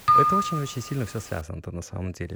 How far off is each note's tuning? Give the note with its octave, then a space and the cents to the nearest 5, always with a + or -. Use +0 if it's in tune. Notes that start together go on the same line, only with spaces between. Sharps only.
D#6 -35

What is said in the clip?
Это очень-очень сильно все связано на самом деле.